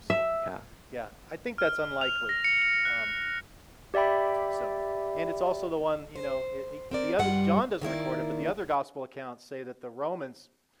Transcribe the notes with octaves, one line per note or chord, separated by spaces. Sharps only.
E5
F6
F7
A#6
C#7
F7
F#6
G4 D5 E5 G5 B5
C5
C4 A#4 D5
G2 G3 F4 F#5
D#3 A#3 E4 D5